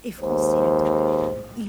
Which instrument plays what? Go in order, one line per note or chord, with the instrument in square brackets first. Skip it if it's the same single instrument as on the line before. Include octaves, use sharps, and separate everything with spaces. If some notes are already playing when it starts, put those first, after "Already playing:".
[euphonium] D#2 [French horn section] G#3 G#4 C5